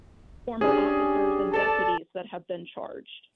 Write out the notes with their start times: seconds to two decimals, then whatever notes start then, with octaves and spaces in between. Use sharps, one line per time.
0.61 C#4 D4 G4 G#4
1.53 A4 D5 A5